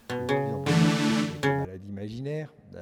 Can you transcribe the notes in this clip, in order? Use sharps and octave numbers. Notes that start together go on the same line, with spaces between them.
B2
C#3
D3 E3 A3 D4
C#3